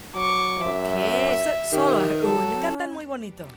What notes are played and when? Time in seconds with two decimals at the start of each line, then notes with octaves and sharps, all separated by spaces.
0.15 F#3 C#6 D6
0.65 F#2 E5
1.72 D#3 G4
2.23 F#3 A4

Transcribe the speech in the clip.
Ok. Pues, eh, Solo hay una. Cantan muy bonito.